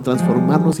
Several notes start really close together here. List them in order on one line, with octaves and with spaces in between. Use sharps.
G#3 F3 G3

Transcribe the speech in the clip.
transformarnos